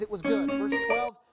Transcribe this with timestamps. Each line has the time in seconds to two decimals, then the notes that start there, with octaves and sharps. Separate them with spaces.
0.25 C#4
0.48 C#4
0.72 A#4
0.90 D5